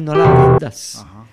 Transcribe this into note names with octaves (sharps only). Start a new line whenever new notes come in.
G4
E1 E2 C3 F#4